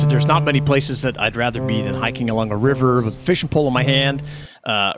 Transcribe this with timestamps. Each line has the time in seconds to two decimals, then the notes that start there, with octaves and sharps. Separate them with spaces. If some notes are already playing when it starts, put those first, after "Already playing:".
Already playing: D3
1.56 C3
2.66 C3
3.75 D3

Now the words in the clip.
that there's not many places that I'd rather be than hiking along a river with a fishing pole in my hand, uh,